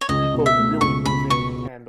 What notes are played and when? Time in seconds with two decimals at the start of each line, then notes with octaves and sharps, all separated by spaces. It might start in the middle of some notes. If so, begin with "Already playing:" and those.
0.01 C#5
0.08 C#2 D#5
0.34 B2
0.46 E5
0.57 A3
0.81 C#2 C#6
1.06 C#2 B5
1.30 B2 C#6